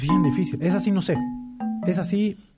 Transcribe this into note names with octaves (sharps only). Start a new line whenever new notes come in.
B3 D4
B3
B3
B3
A3
F3